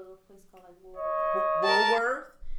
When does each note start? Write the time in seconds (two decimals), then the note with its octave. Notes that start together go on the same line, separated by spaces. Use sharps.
0.95 C#5 D#5
1.64 A#4 A5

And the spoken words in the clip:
to a place called like Woolworth. Woolworth.